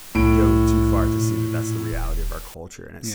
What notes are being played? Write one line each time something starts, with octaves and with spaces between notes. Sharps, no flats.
C2 A2 D7
A#2
D1